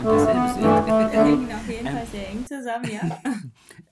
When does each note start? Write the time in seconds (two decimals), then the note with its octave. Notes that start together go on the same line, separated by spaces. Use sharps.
0.04 G2 D3 A3
0.23 A3
0.32 B3
0.60 G2 E3 A3
0.87 A3
1.14 D3 A3